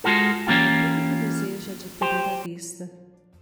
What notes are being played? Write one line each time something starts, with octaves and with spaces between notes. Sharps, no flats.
G#3 F4 F#4 A4
E3 A#3 C#4 F4 G4
G4 C5